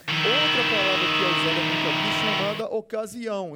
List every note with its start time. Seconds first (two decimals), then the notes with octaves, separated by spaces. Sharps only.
0.09 D#3 E4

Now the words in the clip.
Outra palavra que é usada muito aqui chamada ocasião.